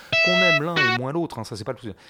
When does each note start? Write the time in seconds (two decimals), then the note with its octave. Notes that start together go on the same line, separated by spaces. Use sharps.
0.13 E5
0.77 F#4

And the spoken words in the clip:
qu'on aime l'un et moins l'autre, hein, ça c'est pas le plus.